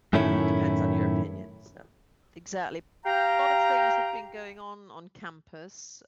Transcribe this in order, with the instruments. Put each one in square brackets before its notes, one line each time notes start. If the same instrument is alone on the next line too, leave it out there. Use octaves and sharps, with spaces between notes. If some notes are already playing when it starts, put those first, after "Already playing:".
[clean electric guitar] F#2 A2 D#3 A3 C#4 E4
[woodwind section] G4 F5 G5 A#5